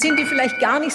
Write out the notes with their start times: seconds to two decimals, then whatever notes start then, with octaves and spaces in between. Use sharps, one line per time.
0.02 C#7
0.10 F#6
0.18 D7